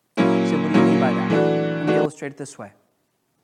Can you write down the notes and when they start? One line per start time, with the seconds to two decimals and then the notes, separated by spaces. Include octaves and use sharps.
0.17 A#2 F#3 A#3 C#4 E4
0.74 A#2 F#3 A#3 C#4 E4
1.30 E3 A3 D4 F#4
1.87 E3 A3 D4 F#4